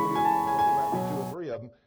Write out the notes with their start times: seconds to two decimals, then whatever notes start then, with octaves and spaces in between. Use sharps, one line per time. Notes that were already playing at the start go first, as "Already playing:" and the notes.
Already playing: C#3 E3 G#3 B5 C#6
0.15 G#5
0.25 A5
0.47 G#5
0.59 G#5
0.92 B2 F#3